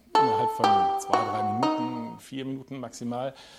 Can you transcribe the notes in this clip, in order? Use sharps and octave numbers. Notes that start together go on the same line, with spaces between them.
A4
G4
F#4
D#4